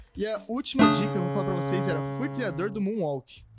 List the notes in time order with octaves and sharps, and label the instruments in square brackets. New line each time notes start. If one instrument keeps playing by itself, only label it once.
[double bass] C#3 [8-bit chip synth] A3 D4 D#6